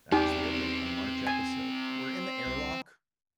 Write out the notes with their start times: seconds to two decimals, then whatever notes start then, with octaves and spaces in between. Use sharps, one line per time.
0.12 E2 C4 D#4 G4 D5
1.27 G#5
2.46 C2